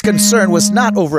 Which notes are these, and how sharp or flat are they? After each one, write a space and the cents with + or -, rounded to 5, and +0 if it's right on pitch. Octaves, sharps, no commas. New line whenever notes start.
G#3 -15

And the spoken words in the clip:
concern was not over